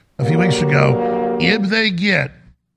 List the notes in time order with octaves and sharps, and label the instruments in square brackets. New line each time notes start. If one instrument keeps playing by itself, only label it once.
[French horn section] D3 F#3 G3 A#3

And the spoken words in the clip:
a few weeks ago, if they get